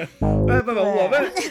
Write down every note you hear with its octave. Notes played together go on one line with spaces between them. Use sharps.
G#1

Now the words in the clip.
哎，不不，我问，